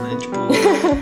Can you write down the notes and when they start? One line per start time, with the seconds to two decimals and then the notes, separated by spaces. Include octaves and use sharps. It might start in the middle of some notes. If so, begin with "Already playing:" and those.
Already playing: B3 F#4
0.11 B3
0.32 G3
0.54 A4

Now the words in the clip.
né? Tipo.